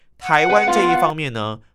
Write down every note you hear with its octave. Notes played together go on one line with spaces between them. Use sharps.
F#5
B4
B3 F4 F5
F#5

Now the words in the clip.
台湾这一方面呢，